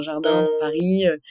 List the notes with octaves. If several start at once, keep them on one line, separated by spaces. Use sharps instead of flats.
D#4 A#4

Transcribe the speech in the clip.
jardin dans Paris,